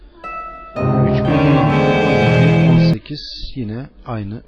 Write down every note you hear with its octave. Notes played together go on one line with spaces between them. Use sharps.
E5
C#2 G#2 C3 D#5
E2 D3 D#3 C#4 D4 G5
G#3 A3 B3 C5
B2 E3